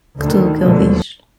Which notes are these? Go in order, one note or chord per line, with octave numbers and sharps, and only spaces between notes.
D2 D3 D#3
D#2 B2 D3 F3 F#3 G#3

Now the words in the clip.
que tudo o que ele diz